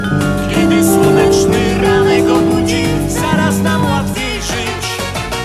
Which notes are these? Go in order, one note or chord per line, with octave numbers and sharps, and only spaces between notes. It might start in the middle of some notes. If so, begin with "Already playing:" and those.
Already playing: G2
D3
G2 E4
G4
D3
G4
A4
G2 A4
G4
D3
E4
G2
D3
G2
D3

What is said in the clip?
Kiedy słoneczny ranek obudzi, zaraz nam łatwiej żyć.